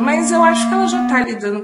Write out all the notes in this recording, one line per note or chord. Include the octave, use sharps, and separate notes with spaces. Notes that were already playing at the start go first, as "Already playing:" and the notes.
Already playing: A#3
B3